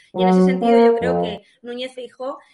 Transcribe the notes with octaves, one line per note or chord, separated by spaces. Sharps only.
F#3
A#3
F2